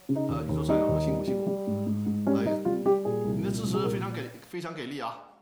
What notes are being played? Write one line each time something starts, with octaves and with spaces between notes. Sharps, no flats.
C#3
D#4
D#2
D#2
G3 D#4
D#2
G3
G3
G3
G#2
G#2
G#2
G3 C#4
G3 D#4
G3 F4
G3 G4
A#2 G#4
C2
A#2
C2
G#4
A#2 A#4